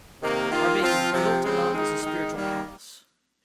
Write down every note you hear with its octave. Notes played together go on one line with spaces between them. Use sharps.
C3 D#3 A#3
D#3 A#3 F4
F3 C4 F4
C3 F3 C4
C#3 F3 G#3 C4
D#3 G#3 D#4
D#3 G#3 D#4
D#3 G3 A#3